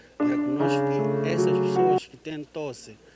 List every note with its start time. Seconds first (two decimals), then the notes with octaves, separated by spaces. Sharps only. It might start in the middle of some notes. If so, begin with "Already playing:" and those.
0.20 D4
0.60 C#3
0.99 A3
1.38 F#3
1.76 F#4